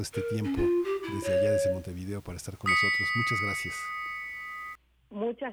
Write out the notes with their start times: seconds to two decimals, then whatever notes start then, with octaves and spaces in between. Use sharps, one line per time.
0.13 A#4
0.44 C#4
0.56 F4
0.84 G4
1.03 E4
1.23 C#5
2.66 D#6 B6 C#7